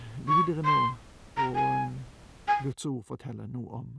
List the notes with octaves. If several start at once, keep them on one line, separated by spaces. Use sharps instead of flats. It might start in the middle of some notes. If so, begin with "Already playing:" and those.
C#6
C6
A#5
G#5
G#5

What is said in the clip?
videre nå, og Guds ord forteller noe om.